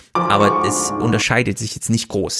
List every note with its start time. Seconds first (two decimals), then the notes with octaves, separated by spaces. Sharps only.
0.15 F3 D6
0.33 D6
0.40 G#3 C#6
0.65 D4
0.90 G#2